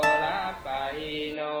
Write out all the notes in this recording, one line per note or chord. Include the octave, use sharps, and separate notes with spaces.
E5 A5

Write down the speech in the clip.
ลาปะหิโน